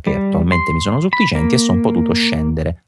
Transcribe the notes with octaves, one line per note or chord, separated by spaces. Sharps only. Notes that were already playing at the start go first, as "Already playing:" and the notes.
G3
C6
B5
A#3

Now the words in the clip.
che attualmente mi sono sufficienti e sono potuto scendere